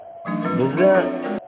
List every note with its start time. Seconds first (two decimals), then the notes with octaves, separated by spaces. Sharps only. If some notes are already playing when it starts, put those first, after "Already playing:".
0.25 E3 F#3 A3 D4 D#4
0.42 F3 C4 F4 A#4 B4
0.60 A#5
0.77 D4 D#4 F#4 E5
0.94 C4 F4 F#4 A4 C#5
1.23 G#3 F#4 A#4 C#5 D5 G5